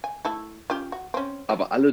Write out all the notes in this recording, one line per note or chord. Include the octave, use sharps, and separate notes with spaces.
G#5
A3 E4 A4
C#4 F4 G4
F#4
C4 C#4
F#3